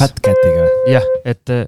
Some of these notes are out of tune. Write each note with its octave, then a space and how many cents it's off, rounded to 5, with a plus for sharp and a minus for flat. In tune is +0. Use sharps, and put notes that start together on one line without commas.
C5 -20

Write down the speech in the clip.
Fat Catiga. jah, et